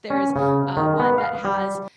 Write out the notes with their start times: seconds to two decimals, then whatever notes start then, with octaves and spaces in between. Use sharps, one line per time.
0.10 C#4
0.36 C#3
0.77 D#3
1.00 B3
1.18 F5
1.45 G3